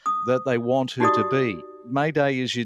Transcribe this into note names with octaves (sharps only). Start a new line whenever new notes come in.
D#6
D#4 F#4 G4 D5 D#5 D#6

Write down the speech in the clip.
that they want her to be. Mayday is your